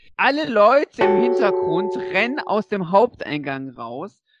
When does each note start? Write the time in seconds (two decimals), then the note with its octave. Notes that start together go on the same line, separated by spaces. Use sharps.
1.01 F#4 G4 A4 C#5